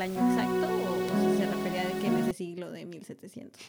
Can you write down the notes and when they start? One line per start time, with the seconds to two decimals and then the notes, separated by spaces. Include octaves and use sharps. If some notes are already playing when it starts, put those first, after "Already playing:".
0.15 B2 F#3 B3 F#4
1.10 E3 G#3 C#4
2.05 D#3 A#3